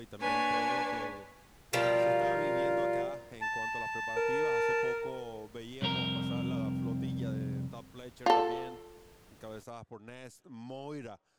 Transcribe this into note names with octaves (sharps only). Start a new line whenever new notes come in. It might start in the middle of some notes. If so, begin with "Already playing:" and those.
A#3 D4 B4 C#5 G#5 A5
B2 F3 G3 F4 A#4 F5
A5
A#4
C2 F2 C4 A#4
F4 A4